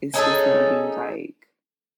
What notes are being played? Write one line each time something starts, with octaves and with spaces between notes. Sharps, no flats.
C#4 D#4 G#4 A4